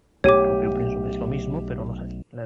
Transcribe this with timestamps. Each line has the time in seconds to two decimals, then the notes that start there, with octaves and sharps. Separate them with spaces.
0.24 B1 A3 G4 C#5 D6 D#7